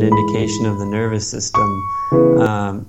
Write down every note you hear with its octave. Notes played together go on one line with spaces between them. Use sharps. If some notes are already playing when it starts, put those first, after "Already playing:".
Already playing: G#2 E3 G#3
B5
C#6
C#3 E3 B3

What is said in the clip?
indication of the nervous system, um,